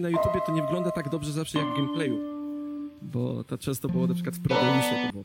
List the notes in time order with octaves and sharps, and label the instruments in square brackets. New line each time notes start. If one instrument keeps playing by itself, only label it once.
[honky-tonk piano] D#5 E5 C6
[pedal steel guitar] D4 C6
[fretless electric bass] F3
[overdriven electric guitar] B3 [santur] D4 A4 [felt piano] B4 A#5 B5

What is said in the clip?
na YouTubie to nie wygląda tak dobrze zawsze jak gameplayu. Bo to często było na przykład w Prodeusie to było